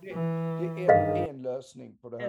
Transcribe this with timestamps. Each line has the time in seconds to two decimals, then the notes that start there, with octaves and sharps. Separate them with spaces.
0.12 E3
0.88 G2 D#3 G#4 D#5 F5